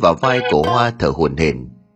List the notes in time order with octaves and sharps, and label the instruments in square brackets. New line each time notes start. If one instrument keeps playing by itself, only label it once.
[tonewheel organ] B4 F#5 G#5
[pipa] B3 F4 [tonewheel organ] G6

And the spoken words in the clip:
vào vai của hoa thở hổn hển.